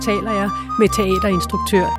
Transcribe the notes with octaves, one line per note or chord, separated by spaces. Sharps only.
D6
D6
D6
D#6
D6
D#6
D6
C6
A#5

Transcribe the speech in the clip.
taler jeg med teaterinstruktør